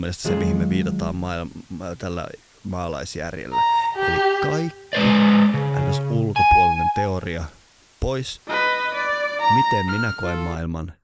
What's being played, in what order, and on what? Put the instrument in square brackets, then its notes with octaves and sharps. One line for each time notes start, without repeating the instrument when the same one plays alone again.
[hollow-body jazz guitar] D#3 F#3 G#3 F4 G#4 A4
[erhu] A#5
G4
[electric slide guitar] G#3 B4 C5 D5
C#3
G#5
[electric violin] B4 D#5
D5
A#5
F6
F4 A4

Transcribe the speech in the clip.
mielestä se, mihin me viitataan maailma, tällä maalaisjärjellä. Eli kaikki ns. ulkopuolinen teoria pois, miten minä koen maailman,